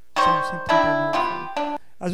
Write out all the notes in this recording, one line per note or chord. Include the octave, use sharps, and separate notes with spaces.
D#3 G3 C5 C#6
D#3 D4 E4
B3 F4 G4
D4